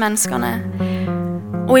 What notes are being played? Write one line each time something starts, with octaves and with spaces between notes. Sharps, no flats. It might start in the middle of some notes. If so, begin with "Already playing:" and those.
G2 F#3
F#3
F3
G#2
F3